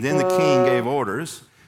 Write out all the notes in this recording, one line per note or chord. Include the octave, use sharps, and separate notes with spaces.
F#3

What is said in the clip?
Then the king gave orders,